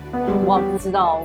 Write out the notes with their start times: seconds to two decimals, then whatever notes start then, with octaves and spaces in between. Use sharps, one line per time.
0.13 B3
0.27 G3
0.42 G4
0.56 G4